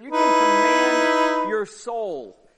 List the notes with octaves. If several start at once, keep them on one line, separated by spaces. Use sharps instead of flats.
D#4 E4 B4